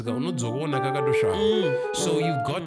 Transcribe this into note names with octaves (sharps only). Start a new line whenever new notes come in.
B3
F3
D4
G4
A4
A4
F#4
B4
G#4
D3
F5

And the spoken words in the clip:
kakatosvava. Mm. so you've got